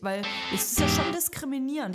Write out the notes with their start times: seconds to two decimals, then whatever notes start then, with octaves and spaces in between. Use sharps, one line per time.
0.24 C4 A4
0.78 E2 G#2 C#3 F#3 G4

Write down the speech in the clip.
Weil es ist ja schon diskriminierend.